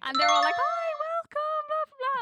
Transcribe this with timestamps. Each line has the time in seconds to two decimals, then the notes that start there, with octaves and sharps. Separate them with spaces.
0.15 E6
0.22 F5
0.29 C#6
0.36 D#6
0.43 A6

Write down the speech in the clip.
and they're all like, "Hi, welcome," blah blah blah.